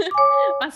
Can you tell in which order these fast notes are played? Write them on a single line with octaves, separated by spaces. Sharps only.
D6 G#5 C#5